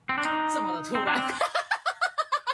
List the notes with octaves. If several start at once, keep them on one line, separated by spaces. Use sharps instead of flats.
C4
D4
D#4
C4
D4
C4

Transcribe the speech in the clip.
这么的突然。